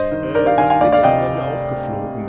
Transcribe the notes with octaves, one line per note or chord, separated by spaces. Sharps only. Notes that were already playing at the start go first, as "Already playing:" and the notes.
Already playing: G2 C5 D#5
D#3
G2 A#4 D5
D5 F5
D#3 F5 G#5
F5 G#5
D2 D5 F5
D5 F5
C3 D#5 G5